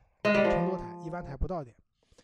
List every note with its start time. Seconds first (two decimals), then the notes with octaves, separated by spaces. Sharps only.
0.25 G#3
0.35 G3
0.44 F3